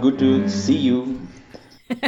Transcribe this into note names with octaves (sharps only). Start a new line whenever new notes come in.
G2 G3 G#3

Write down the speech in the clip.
Good to see you.